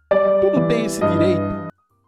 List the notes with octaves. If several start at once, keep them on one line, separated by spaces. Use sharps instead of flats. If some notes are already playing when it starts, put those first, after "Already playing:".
G3 D5
E3
G2 D#5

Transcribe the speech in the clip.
Tu não tem esse direito?